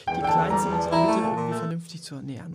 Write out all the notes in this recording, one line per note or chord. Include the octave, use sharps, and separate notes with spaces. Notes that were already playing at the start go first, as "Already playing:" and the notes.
E2 G5
D3 G5
A5
E2
G3 A#5
E2
A5
G3
E4 A#5
A3 A5
A#2 A5
A#2
A3